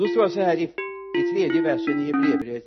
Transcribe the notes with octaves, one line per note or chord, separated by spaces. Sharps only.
F4
G4
F4
E4
D4
C#4
D4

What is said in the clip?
då står det så här i, i tredje versen i Hebreerbrevet